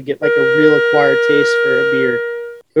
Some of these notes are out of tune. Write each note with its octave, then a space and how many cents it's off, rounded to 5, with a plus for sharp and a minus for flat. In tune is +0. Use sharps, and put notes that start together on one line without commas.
A#4 +20